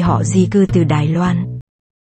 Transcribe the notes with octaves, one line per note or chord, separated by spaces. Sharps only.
A2 F3
A#2
B1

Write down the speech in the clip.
họ di cư từ Đài Loan.